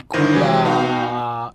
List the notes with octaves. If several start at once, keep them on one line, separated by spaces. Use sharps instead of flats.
G1 D#3 E4 C5 A#6 D#7
E3 F#3 G#3 G4 G#4
B3 D#4 F#4 F5 G5